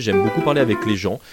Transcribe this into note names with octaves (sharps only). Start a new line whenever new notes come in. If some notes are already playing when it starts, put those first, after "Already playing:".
G4
B4
E4
E4
F4